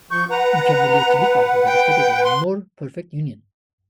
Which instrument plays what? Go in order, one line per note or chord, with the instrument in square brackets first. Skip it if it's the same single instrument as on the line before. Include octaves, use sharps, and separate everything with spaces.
[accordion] F3 C#6 [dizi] G6
[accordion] B4 F#5 [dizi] A#5
[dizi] G5
C6